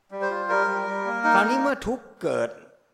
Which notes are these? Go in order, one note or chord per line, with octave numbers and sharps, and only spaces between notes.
G3
C5
F4
G3 A#4
G3
G3
A#3
D#4
A#3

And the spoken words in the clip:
คราวนี้เมื่อทุกเกิด